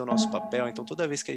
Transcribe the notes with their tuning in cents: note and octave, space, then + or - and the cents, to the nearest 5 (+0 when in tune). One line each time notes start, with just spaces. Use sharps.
A3 +0 G#5 +0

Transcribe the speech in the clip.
o nosso papel. Então, toda vez que a